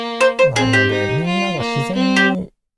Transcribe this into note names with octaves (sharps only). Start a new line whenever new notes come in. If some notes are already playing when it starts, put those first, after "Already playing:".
Already playing: A#3
C5
C5
C4 G#4
G4
D#4
F4
A#3
C4
G4